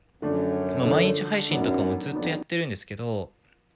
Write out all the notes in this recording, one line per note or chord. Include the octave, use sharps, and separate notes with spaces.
F#2 D3 F3 A3 D4
D3 F3 A3 D4
F#2 D#3 F#3 B3 D4
F2 D#3 F#3 B3 D4